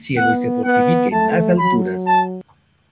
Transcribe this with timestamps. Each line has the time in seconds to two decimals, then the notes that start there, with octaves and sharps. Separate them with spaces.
0.17 B3 F#5
0.64 B3 F#5
1.12 A3 A5
1.59 F#3 B5
2.06 A5